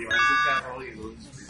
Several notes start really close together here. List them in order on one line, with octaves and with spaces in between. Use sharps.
G#6 F#6 C#7 D6